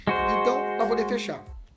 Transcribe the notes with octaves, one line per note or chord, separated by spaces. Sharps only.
G#3 F#4 C5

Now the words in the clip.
Então, para poder fechar,